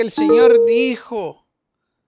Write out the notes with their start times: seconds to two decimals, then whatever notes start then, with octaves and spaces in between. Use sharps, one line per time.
0.18 D#4
0.29 A#4
0.41 A#4